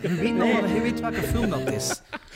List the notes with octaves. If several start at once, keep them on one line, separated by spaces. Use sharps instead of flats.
D#2 A#3
D#3
G#3
D#2
D#2
D#3
C3
G3
C3
A#2 C4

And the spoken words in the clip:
Je weet nou Nee. wel, je weet welke film dat is.